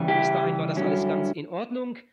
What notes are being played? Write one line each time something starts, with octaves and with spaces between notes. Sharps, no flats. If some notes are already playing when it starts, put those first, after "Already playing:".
Already playing: C#3 E3 G3
E4 G4
G2 D3 F#3 C#4 E4